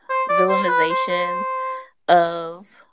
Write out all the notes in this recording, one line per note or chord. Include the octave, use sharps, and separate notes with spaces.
C5
D5
C5
C5
B4
C5
C5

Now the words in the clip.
villainization of